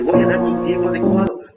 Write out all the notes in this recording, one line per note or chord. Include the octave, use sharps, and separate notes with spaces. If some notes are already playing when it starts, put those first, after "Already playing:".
A#2 F3 C#5
A2 G3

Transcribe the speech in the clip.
voy a dar tu tiempo adecuado.